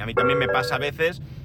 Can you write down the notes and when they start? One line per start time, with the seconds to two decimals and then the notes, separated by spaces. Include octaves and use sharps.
0.17 G4 B4 D5
0.49 G4 B4 D5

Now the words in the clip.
A mí también me pasa a veces